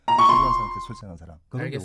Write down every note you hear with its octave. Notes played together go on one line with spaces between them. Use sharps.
A#5
C#6
C6